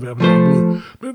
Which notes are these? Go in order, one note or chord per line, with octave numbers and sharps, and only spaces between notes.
F3 A3 C5